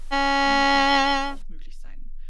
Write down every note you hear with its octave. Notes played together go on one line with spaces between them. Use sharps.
C#4